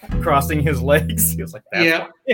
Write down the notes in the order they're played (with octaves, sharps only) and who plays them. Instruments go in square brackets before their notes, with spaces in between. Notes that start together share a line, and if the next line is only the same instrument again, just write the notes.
[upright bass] E2 A#2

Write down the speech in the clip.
crossing his legs. He was like, That's yeah,